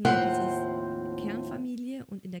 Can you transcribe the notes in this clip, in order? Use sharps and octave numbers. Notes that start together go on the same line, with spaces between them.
D#2 A2 F3 C4 C5 F#5